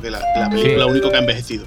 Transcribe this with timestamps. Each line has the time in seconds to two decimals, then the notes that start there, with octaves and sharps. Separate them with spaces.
0.22 F5
0.35 G#3
0.51 A4
0.73 C#5
0.88 G4
1.02 D5
1.16 D5